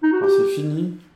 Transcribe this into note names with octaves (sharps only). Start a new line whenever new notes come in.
D#4
F#4
G4